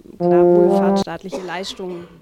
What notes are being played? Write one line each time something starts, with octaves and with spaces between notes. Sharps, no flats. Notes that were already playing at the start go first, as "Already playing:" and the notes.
F3
G3